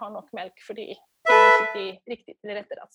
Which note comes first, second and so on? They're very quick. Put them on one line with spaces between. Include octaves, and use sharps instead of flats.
E5 B4 A4